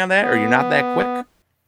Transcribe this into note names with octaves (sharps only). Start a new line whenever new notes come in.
B3